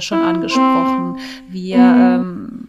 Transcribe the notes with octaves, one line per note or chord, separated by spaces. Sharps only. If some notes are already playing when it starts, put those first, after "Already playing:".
E4
C4
B3